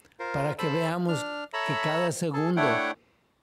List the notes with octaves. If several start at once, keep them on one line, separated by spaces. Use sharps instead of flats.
F4 A#4 C5
A4 C5 B5 E6
D4 F6
A4 C#5 E5 A#5 B5 E6
G#4 A4
A3 D4 E4 C#5 F#5 G5